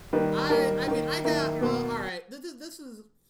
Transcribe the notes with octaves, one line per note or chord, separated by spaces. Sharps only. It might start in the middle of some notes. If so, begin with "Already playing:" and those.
D#3 G3 A#3 B4
D#3 G3 A#3 A#4
D#3 A#3
D#3 A#3 E4
B2 A#3